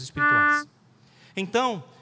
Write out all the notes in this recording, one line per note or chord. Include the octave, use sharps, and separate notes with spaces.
D4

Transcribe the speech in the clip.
espirituais. Então,